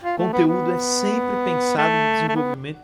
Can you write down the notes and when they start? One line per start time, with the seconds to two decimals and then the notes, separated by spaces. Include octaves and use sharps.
0.03 F4
0.18 A3
0.33 B3
0.47 B3
1.78 A3
2.28 A3
2.36 B3